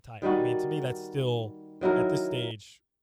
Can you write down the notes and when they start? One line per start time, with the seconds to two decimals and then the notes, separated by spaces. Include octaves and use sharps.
0.22 D#3 G3 D#4 F#4
1.81 D#3 F#3 E4 A#4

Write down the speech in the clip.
title. I mean, to me, that's still at this stage